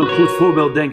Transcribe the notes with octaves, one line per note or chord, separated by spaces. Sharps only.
F#4 A#4 B4 C#5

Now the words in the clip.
een goed voorbeeld denk